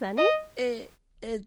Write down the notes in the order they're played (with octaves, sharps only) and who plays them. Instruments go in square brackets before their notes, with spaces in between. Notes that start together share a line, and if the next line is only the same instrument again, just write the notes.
[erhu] D#5